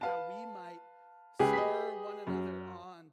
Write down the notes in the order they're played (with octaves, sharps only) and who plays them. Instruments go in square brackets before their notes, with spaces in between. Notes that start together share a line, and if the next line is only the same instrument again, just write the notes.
[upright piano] B4 F5 A5
[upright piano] C#2 [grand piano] G4 G#4 B4
[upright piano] D#5 B5 B6
F#2